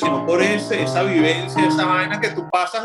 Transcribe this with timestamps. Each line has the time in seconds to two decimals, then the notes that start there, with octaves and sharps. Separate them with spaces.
0.02 A#1 C6
0.40 A#1
0.79 C3
1.18 C2
1.56 D#3 A#5